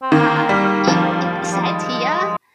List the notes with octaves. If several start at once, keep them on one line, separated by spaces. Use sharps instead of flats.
C4
D#3 A#3
G3
F3
G3
G#3